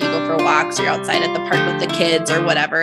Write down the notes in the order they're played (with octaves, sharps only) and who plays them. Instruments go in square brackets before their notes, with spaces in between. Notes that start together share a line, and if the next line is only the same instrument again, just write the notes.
[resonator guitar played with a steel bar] C3 G3 D4
F4
C3 G3
F4
D3 F3 A3 G4
E4
D3 F3 A3